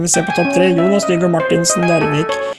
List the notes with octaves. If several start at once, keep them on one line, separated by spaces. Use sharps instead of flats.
G5
G#5
C#4
E5
D#5
C5
D#5
G#5
A4
C#5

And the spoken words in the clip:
vi se på topp tre Jonas Dyggo Martinsen Larvik,